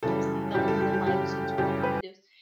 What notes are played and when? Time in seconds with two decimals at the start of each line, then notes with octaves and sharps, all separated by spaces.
0.03 F#2 C#3 E3 G3 A4
0.54 F#2 C#3 E3 G3 G4
0.68 A4
0.81 G4
0.93 G4
1.06 F#2 C#3 E3 G3 G4
1.58 F#2 C#3 E3 G3 G4
1.83 B4